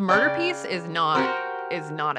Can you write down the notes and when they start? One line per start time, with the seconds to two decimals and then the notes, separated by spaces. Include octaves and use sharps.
0.09 C#3 D5 G5
1.15 F#4 G4 A#4 C5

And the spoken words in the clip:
murder piece is not is not